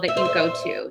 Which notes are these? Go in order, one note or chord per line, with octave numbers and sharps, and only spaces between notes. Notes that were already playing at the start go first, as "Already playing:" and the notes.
E5
C5
E5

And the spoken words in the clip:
that you go to.